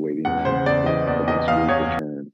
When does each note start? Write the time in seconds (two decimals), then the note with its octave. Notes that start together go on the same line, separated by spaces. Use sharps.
0.25 E2 F#5
0.45 C#3 C5
0.66 E2 D5
0.86 E3 D#5
1.07 E2 D5
1.28 E2 D#5
1.48 E2 F5
1.68 E2 C#5